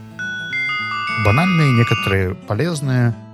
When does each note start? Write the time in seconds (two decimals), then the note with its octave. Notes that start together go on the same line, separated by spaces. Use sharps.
0.19 F#6
0.53 C7
0.69 D#6
0.91 D6
1.07 C#7
1.26 D#7
1.47 D#6
1.60 D6
1.75 D6
1.89 F7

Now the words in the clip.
банальные, некоторые полезные,